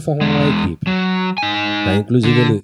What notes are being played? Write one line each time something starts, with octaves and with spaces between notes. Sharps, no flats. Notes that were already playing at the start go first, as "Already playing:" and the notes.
E2 G#3
F#3
D#4 G#5
D3